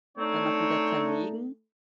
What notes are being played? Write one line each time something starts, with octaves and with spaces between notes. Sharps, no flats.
A3 C4 D4 D#4 C#5